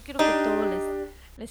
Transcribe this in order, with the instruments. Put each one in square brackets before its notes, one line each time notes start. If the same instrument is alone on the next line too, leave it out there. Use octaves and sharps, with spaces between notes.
[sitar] D4 G4 [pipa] D#4